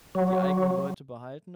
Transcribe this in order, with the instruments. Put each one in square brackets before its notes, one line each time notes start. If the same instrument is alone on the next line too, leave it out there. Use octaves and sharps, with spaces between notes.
[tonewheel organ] F#3